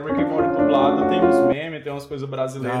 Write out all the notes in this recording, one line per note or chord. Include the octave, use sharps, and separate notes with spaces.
C#4
F3 D4
C#3 F4
A3 D4
C#3 F#4
C#3 F#4
C#3 F4